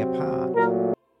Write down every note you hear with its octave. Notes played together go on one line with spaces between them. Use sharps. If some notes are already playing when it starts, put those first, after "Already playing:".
Already playing: C3 F#3 C4
A#2 F#3 A3 A#4